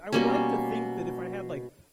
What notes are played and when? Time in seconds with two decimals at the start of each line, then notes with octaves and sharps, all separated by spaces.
0.12 B2 G3 A#3 C#4